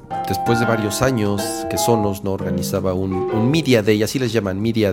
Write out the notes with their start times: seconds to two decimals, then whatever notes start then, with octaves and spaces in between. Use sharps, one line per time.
0.11 F3 E5 G5
0.46 D4 F4
0.62 G#3 D#4 E5
1.38 E4 A#4 G5
1.76 G#4
2.39 D3 D#3 G3 A#4 C5
3.10 F4 F#4 G5
3.28 F4 G#4 B4 C5 F#5 B5